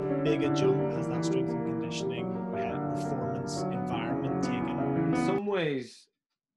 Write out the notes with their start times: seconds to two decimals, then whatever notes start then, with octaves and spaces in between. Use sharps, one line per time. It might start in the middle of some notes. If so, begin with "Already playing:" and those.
Already playing: D3 G3 E4
0.09 C#4
0.26 E4
0.44 D3
0.62 G3
0.79 A#3
0.95 E3
1.13 E3
1.31 G3
1.48 A#3
1.65 E3
1.83 E3
2.00 G3
2.18 F#3
2.35 A#3
2.53 G2
2.69 D3
2.87 F#3
3.05 A#3
3.22 G2
3.39 D3
3.57 F#3
3.74 B3
3.91 E2
4.08 C#3
4.26 F#3
4.43 B3
4.61 E2
4.78 C#3
4.96 E3
5.13 B3